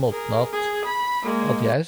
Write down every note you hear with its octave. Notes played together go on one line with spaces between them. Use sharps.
G#4 A#4
G#4
B5
G#3 A#3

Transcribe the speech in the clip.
måten at, at jeg